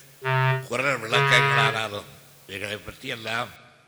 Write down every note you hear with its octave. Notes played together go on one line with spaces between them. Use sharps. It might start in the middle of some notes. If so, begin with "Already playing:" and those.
C3
C#3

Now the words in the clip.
குரல் விளக்கங்களானாலும் இவைகளை பற்றியெல்லாம்